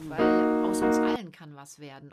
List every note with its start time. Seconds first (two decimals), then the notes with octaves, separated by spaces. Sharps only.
0.18 A#3 D#4 F#4
0.82 A#3 D#4 F#4